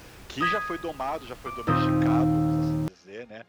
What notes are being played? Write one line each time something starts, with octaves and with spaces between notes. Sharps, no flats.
D#6 G#6 B6
D6
D#2 A#2 C4 D#6